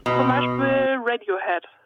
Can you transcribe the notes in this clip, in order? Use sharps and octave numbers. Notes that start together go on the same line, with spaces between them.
B2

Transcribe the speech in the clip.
zum Beispiel Radiohead.